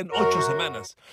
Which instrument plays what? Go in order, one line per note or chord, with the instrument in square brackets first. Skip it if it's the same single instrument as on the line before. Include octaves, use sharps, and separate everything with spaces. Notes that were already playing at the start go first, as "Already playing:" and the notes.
[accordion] F#2 F#4 A#4